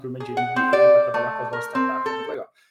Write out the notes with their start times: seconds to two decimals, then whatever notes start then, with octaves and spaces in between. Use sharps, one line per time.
0.20 G#4
0.37 F#5
0.56 C4
0.73 D5
1.14 A3
1.53 A#4
1.75 C4
2.06 A4